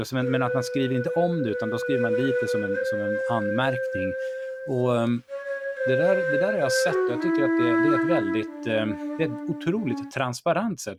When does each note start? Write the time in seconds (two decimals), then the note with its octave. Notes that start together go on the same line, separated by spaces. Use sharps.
0.20 B4
0.28 A#4
0.35 B4
1.38 C5
1.48 B4
2.75 C5
5.29 C#5
5.45 C#5
5.61 C#5
5.77 C5
6.57 C5
6.89 F#4
7.09 D#4
7.20 E4
8.47 D4
9.74 D4
9.87 C#4